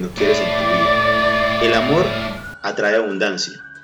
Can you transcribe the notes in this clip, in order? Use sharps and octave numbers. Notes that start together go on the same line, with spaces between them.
A2 D5